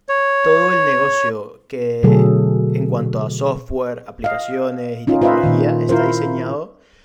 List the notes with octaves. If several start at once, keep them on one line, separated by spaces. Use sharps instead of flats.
C#5
B2 D3 F#3 A3 G#4 A4
D#5 F5
C#4 D#4 F4
F4 B4 C5 D#5 E5
A#2 D#3
E4 F4 A#4 C5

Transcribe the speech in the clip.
todo el negocio que en cuanto a software, aplicaciones y tecnología está diseñado